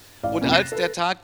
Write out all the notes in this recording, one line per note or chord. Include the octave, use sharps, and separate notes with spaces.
A1 D5 F5
F2 C3 A#3 C#4
F#6 A6 A#6 C7 E7
A4 B4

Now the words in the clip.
Und als der Tag